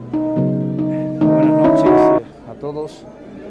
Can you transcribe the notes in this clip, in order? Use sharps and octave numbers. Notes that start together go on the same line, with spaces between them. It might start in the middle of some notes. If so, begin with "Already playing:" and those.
Already playing: B2 A3
D#4
C#3 F#3 B3
D#4
D#3 A3 D#4
D#4
C#4 E4
D#4 F#4